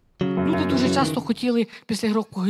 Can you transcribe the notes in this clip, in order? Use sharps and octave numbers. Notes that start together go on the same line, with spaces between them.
C#3 F#3
F#2
F#2
E3
C#3 F#3
D#3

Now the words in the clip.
Люди дуже часто хотіли після